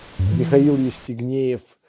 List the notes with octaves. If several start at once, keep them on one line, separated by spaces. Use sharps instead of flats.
F#2
G#2
E3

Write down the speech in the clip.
Михаил Евсигнеев,